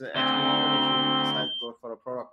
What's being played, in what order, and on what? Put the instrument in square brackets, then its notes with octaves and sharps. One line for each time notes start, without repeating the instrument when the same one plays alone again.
[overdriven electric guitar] D2 [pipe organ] C4 [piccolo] G7